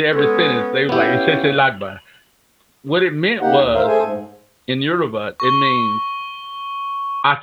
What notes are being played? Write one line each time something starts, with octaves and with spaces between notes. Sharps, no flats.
G#3 B3 C#4 A4
B3 C#4 E4 G4 C#5 F5 G5
A#3 D#4 G4 F#5
D#2
A#4 C5 E5 F5
A3 G#4 A4 C5 E5 G#5
G#2
C#6 G7